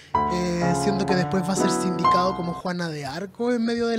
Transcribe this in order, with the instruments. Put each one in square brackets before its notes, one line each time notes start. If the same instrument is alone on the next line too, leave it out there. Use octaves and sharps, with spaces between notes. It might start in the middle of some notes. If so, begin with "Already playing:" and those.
[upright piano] D2 B5
C#3 F3
D3
F#3 B3 E4
C2 C6